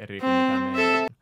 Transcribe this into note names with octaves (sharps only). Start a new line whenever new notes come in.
C4
A4 E5